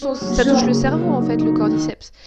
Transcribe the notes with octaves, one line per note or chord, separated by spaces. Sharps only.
C#4
F#3
A#3
C#3
A#3
F#3
D#4
D#4
D#3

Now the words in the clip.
ça touche le cerveau, en fait, le cordyceps.